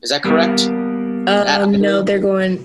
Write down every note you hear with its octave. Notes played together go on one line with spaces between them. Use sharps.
G3 A#3 B3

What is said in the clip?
Is that correct? um, no, they're going.